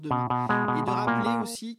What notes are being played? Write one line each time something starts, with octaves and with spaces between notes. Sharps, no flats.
B2
B2
B2 G#3
B2
B2
A#2 A#3
A#2